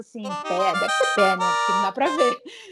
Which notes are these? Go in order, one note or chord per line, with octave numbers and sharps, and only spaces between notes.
C4
D4
D#4 G4
C5 D#5
D5 F5
D#5 G5
D#5 G5
D5 F5
A#4 D5
C5
D5